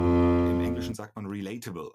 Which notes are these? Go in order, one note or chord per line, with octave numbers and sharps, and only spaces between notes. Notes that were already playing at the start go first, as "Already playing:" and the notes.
Already playing: F2